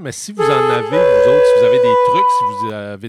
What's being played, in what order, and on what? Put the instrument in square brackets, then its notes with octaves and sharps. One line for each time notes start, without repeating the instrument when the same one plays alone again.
[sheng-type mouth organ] G#4 A4
[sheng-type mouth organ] B4 [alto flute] C#5
[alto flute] B5